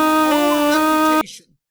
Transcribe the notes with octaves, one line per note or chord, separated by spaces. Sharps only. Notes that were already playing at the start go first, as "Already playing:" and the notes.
Already playing: D#4
D4
D#4